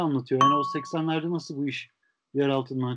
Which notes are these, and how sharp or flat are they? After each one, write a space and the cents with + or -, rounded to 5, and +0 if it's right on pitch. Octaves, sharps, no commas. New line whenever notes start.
C#6 +10